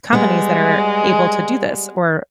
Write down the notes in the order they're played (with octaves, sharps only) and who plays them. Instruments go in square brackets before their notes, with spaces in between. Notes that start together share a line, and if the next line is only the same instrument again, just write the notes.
[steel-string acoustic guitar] G3 B3 [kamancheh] G#3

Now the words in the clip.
companies that are able to do this or